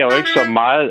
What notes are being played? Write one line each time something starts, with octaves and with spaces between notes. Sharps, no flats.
F#4
E4
E4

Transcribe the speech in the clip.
jo ikke så meget